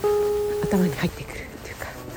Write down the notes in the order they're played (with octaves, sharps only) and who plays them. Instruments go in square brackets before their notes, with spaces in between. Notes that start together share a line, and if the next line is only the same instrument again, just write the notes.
[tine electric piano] G#4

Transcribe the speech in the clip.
頭に入ってくるっていうか